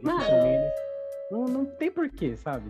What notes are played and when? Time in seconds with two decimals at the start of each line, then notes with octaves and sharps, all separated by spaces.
0.20 C#5 D#5